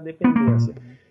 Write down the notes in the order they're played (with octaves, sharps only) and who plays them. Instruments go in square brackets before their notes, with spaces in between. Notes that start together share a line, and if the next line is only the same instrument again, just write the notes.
[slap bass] B3
A#3
A#2